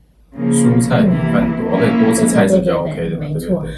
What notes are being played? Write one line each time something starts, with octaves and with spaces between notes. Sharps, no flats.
C#3 F3 A#3
C3 E3 A#3 E4
F3 A#3 C#4 E4